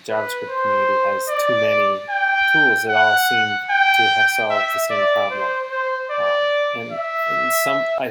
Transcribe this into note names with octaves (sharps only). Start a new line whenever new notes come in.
B4
C5
D5
G5
F#5
G5
E5
D5
C5
C5
D5
E5